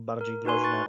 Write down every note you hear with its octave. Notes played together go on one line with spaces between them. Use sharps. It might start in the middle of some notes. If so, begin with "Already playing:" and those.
A#4
D#4 F#4 B4 G#5 C6
C#6 F#6 A6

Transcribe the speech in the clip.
bardziej groźne